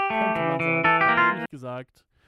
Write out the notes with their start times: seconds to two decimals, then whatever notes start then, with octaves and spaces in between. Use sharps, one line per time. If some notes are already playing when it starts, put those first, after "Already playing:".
Already playing: G4
0.10 A3
0.35 E3
0.60 E3
0.84 E3 A4
1.01 G4
1.09 A#3
1.17 F4